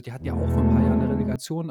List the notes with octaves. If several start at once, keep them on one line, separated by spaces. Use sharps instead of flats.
E2 B2 G#3 A3